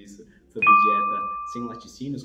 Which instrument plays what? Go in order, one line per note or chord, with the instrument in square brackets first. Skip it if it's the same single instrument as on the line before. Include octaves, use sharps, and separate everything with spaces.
[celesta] D6 D#7